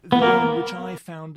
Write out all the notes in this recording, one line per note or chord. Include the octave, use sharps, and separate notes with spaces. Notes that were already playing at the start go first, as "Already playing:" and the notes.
B3
A#3 A#4